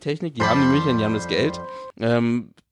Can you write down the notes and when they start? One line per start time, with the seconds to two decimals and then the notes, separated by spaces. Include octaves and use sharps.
0.40 F2 G3 C5 A5 B5